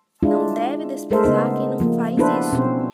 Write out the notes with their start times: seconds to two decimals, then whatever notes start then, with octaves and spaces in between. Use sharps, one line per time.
0.23 G#3 D4 E4 F4
1.11 G#3 A3 A4 A#4 C5 E5
1.24 C#3 B3 D#4 C5
1.80 F3 A#3
2.17 B3 D4 E4 A4 B4 C5
2.53 B2 C4 C#4 C5